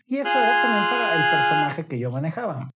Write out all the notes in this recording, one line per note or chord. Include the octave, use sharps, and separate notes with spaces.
F4 G#4 G#5 C6 F6 F#6